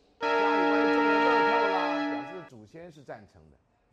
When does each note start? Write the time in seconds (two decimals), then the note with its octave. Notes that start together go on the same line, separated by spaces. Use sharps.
0.23 D4 A#4 E5 G#5